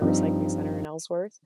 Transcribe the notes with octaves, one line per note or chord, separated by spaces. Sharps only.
G2 F3 C4 D#4